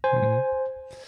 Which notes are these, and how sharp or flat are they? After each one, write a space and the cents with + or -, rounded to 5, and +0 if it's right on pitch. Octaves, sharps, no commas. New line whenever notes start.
C5 +0 G#5 +0